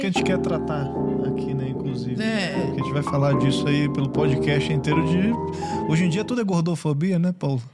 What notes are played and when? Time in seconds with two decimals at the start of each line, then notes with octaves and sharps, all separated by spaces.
0.15 D#2 C#3 F3 G5
0.94 D#2 D3 F3 G#3 C4 A5
1.74 D#2 D3 F#3 A#3
2.54 F2 C#3 E3 G3 C4 A#5
2.81 C6
3.07 C#6
3.33 D#2 D3 F#3 B3 D4 C6
4.13 F1 D#2 D#3
4.92 F2 C3 D#3 B5
5.32 A#5
5.61 G#5
5.71 A2 E3 G#3 A5